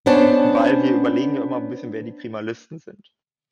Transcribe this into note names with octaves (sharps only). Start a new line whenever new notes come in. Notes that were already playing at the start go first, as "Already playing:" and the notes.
B3 C#4 D4 C5 A5